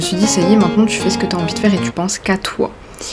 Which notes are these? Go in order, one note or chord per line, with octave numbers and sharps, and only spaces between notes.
F4
D#4
D#2 C#3 G#3 C#4
C4
A#3
F2 C#3 G3 A#3
G#3
A#3
G#3
A#2 A#3